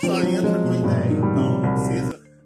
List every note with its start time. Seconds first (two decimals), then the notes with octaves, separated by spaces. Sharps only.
0.03 F3 C4
0.23 F#3
0.43 F3 G#3
0.64 B2
0.83 G2 A#2
1.10 D#3
1.23 G3
1.37 C3
1.63 C2